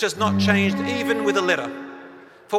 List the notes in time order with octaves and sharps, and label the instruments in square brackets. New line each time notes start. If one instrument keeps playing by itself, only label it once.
[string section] G2
C#4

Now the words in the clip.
has not changed even with a letter, for